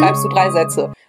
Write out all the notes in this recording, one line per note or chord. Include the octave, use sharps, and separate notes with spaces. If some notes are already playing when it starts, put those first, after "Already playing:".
Already playing: C#3 C#6 D#6
G#3
G#3 D#6
G#3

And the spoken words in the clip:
schreibst du drei Sätze.